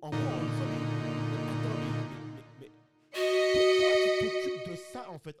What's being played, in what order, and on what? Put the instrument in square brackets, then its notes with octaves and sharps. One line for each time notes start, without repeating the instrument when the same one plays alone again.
[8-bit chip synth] A#2 D3 D#4
[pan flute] F#4 [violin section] D#5 B6 C#7